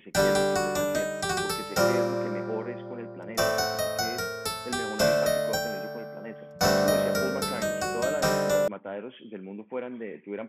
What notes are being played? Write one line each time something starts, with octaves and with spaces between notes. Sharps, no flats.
D3 G3 D4 G4
G4
F#4
D4
D#4
G4
F#4
G4
A4
A#2 G3 C4 A#4
A2 A3 C4 D5
F#5
D#5
F#5
A#4
A4
G4
D3 A3 D4 C5
D#5
G5
G2 D3 A3 C4 F#5
D#5
A#4
A4
D#4
F#4
D#4
D3 G3 C4 D#4
D4